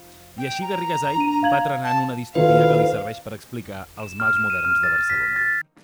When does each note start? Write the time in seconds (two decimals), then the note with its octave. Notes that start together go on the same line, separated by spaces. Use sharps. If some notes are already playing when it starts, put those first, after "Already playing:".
0.38 G5
0.62 A#5
1.17 D4 D#7
1.43 F5 G#6 F#7
1.84 A5
2.35 D2 D#3 E4 F4 B4 F5
4.00 E7
4.20 F6
4.37 E7
4.50 D#7
4.65 F6
4.83 A6
5.10 B6
5.23 A#6
5.36 A6